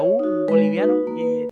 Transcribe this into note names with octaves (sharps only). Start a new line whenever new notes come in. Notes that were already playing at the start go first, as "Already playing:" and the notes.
Already playing: C#5
D#4 F#4
G#3 B4
D#4 F#4
A#3